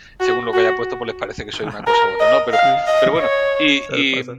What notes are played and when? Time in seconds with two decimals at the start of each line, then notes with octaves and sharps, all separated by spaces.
0.20 F#4
0.53 F#4
1.86 A#4
2.19 D#5
2.53 F5
2.87 D#5
3.20 C#5